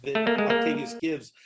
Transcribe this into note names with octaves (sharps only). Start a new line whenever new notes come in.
A3
A#3
G#3
A#3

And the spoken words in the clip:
that Octavius gives.